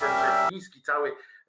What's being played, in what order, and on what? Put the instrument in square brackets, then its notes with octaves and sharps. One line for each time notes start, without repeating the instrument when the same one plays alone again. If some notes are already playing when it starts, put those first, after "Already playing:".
Already playing: [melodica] G3 C#4 G4 A#4 [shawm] E5